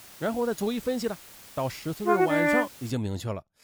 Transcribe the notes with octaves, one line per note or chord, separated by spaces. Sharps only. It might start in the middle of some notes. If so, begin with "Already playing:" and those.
F4
F#4
D4